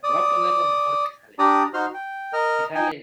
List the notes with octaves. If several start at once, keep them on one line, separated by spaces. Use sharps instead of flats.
D5 D#6
D4 G4 D5 A#5 D#6
D#4 F#4 C5 C6 F6
G5
A#4 D#5 F6
D#4 G5 G#5